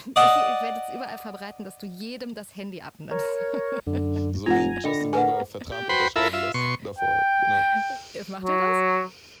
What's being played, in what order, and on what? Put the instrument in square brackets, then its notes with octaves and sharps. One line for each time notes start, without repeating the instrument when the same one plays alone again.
[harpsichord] D5 D#5 F#5 A5
[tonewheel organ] A#4 C#5
[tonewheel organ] F#2 [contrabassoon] D3
[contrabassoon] F1 [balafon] F4 F#5 [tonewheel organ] G#5 A#5
[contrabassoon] D3 [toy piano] D#5 G5 B5 [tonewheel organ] A#6
[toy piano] G#4 B4 F#5 [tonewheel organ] A#4 [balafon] G#5
[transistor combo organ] G4
F#4 B4 C5 G5 B5 C6
E4 F4 A4 A#4 E5 B5
F4 E5
B2 C6 C#6
[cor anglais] G5
F#3